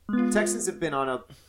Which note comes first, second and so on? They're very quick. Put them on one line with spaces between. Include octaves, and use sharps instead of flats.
G#3 B3 F4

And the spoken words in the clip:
Texans have been on a,